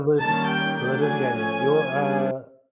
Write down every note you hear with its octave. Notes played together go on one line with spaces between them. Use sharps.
D#3 G3 A#3 C#4 A5
G5
F#3 A3 D4
G#5
F3 A3 C#4
G3 B3 D4